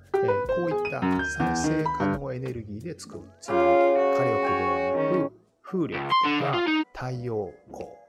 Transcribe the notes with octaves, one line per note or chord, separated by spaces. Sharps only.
G4
B4
C5
G#4
D#7
F#2
G6
E2
D#3
B5
G2
C#3 F4 G4 F5
F#4
C#5 G5 G#5
D#3 C#4
C#2
C6
D3
C#3
F4
D#4